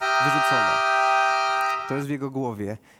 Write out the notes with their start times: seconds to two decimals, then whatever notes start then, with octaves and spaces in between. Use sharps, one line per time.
0.01 G4 E5 G5 A#5 D#6 F6